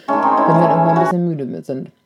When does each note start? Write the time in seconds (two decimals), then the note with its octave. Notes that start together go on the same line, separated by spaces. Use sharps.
0.08 D#3 G#3 A3 C#4
0.22 C4 D#4
0.37 C#4 E4
0.52 A2 E3 A3
0.89 E4
0.96 F#4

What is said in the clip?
wenn sie dann irgendwann ein bisschen müde sind.